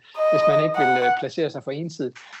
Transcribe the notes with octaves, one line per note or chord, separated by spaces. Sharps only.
D#5
F#5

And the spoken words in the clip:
hvis man ikke vil øh, placere sig for ensidigt.